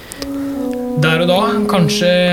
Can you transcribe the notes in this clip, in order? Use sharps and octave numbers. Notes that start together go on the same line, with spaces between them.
C#4
B3
G#3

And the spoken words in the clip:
der og da kanskje